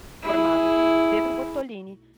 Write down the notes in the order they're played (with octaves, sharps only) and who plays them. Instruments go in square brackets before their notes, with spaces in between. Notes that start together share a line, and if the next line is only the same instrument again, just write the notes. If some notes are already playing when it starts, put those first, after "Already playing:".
[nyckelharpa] E4 G#4